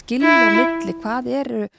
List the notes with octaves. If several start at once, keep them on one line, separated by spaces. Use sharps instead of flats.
E4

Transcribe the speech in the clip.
skilja á milli hvað eru